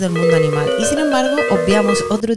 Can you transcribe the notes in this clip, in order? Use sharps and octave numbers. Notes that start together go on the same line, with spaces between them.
G#4
A#4
G#4 B4
A#4
G#4 B4
G#4 A#4
C4 C#5
B3 D5
D4 D#5
B3 D5
B3 D5
B3 A#4
B4
B3
F#4 A#4
A4 A#4
F#4